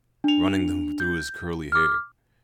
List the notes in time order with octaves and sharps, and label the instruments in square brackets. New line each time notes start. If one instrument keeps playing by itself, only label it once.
[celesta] D4 F7
G6
D6 F6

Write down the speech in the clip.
running them through his curly hair.